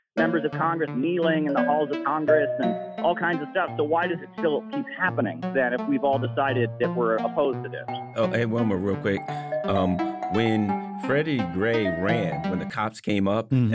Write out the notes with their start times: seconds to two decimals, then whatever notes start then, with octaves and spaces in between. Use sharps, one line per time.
0.17 A#3 C#5
0.53 D3
0.88 D3
1.22 F3
1.49 C#5
1.57 B3 D5
1.93 E4
2.28 B2 D#5
2.63 F#3 F5
2.98 A3 F5
3.33 C4
3.68 A#2 G5
4.02 F#3
4.38 A3
4.73 C#4
5.08 A#2
5.42 F#3
5.78 A3
6.13 A#2
6.48 A#2
6.84 F3
7.18 A#3 F#5
7.53 B2
7.88 B2 G5
8.23 F#3
8.58 B3
8.93 D3
9.17 G5
9.28 D3 F#5
9.52 D#5
9.64 G3
9.75 F5
9.99 E4 F#5
10.23 F#5
10.34 A4
10.46 G5
10.69 G3 G#5
11.03 C4 A5
11.39 C4 G5
11.62 G5
11.74 D#4
11.85 E5
12.09 E3 F5
12.32 G5
12.44 G3